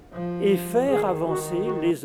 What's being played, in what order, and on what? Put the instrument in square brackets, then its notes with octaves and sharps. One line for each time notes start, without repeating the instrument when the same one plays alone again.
[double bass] F3
[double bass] D#3 [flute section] G#4
[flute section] F#4
F#4